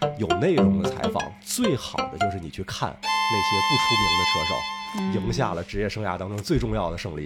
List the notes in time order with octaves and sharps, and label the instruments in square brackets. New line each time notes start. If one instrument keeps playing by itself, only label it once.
[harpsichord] D3
F4
G2
C3
A3
G#5
C5
C4
F5
[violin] A5 C6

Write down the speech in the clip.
有内容的采访，最好的就是你去看那些不出名的车手赢下了职业生涯当中最重要的胜利。